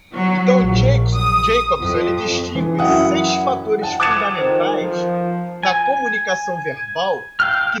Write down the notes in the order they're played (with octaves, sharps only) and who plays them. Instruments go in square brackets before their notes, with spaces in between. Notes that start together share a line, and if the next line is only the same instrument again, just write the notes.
[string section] F#3
A#1
D#6
F2
[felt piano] E3
F#2 E4 E5 F#5 D#6
F#5 A5
D6 F#6 G#6 A6 C#7 E7
[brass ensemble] F2 D#3 [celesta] C5
[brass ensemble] F3
[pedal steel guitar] G#5
F5 G5 F6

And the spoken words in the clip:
Então Jacobson ele distingue seis fatores fundamentais na comunicação verbal que